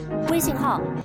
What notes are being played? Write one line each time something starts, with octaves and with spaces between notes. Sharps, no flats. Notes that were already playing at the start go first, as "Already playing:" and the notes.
Already playing: D#3
G#3 D#4 F#4
C#2
C#3 E3
E2
D#3 F#3 C#4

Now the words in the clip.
微信号